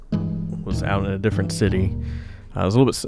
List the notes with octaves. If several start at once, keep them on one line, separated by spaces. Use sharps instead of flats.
G2 E3 G#3
C#2 A2 D#3
G2 E3
D2 G2 A#2